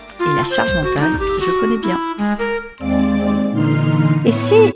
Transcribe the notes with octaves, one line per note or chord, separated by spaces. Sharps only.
F4
C5
F#4
D#4
G4
F#4
E4
G#3
A#4
D#2 G#3 C4 D5 D6
A#2 D3 E3 D#4 C6 F6
A2 B3 E4 C#5 B5 C#6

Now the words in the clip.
et la charge mentale, je connais bien. Et si